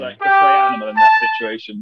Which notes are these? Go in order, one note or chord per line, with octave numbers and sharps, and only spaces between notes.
G4
A5